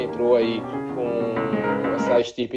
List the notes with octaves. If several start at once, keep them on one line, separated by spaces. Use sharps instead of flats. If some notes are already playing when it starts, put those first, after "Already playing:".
Already playing: D#2 D#3 C#4 G4
A#3
G3
B2
C#4
G4
C#3 G#4
E2
G3
B2
C#2
G#3
A#4
C#3 B4
C#2
G#3 A#4
B4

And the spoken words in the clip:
entrou aí com essa estirpe